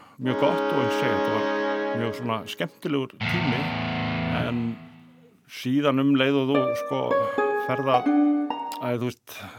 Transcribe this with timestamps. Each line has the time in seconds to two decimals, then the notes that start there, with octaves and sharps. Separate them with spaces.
0.24 G#3 C#4 D#4
3.21 E2 A2
6.55 D5
7.11 C#5
7.38 G#4
7.94 F#5
8.06 D4
8.50 A#5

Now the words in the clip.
mjög gott og eins segja þetta var mjög svona skemmtilegur tími en síðan um leið og þú sko ferðað að þú veist,